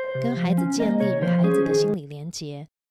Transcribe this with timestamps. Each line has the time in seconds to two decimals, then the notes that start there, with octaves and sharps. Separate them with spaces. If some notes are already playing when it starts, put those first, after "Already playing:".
Already playing: C5
0.15 C3
0.36 F3
0.58 C#4
0.79 A#3 D#5
1.00 C3 C#5
1.22 F3 C5
1.44 C#4 G#4
1.65 D#3 G#4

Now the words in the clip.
跟孩子建立与孩子的心理连结，